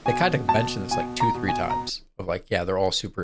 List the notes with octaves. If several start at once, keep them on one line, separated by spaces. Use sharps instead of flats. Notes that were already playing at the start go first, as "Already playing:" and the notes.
B2 G#5
B2 A5
B2 G#5
A#5
B2
G#5
A#5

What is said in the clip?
they kind of mentioned this like two, three times of like, yeah, they're all super